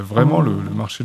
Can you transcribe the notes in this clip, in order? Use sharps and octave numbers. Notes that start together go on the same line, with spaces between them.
D#3